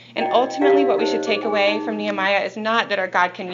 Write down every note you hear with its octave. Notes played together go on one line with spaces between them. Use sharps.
E4 F#4 D5 D#5 G5
D#4 E4 G4 D5 F5 E6
D#4 C5 C#5 D#5
G#4
G#4 G#5
D#4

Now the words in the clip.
And ultimately, what we should take away from Nehemiah is not that our God can